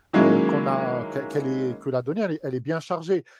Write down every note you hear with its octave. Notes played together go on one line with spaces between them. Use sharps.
D#3 F#3 G#3 A#3 C#4 E4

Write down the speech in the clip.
euh qu'on a, qu'elle est, que la donnée elle est, bien chargée.